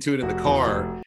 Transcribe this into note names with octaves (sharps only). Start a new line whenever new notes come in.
F1 F#4
E2
F1